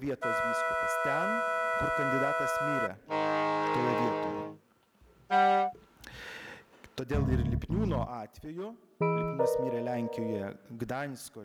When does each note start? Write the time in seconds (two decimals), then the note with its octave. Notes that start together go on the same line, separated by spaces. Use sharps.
0.22 B4 E5
3.10 G#2 D#3
5.31 G3 F#5
7.14 D1 C#2
7.70 A1
9.00 E3 G#4 D#5 B5 E6 D7
9.39 A#4 B4 D5 D#5 A#5